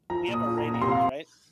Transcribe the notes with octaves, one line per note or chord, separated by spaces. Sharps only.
F3 A#5
A#2
D#6
F3
A#5
A#2
A#5
C3 C6
F5